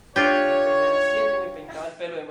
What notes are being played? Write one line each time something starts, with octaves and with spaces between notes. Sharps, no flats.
D4 F4 G4 C#5